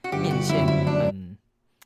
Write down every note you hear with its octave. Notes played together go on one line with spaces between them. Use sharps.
F#4
G1 G4
F#4
F#2 D3 F#3 C4 E4
E4
F#2 D4